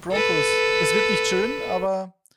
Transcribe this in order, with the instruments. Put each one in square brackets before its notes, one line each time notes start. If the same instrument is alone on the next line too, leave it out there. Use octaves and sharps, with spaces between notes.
[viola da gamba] A4 B4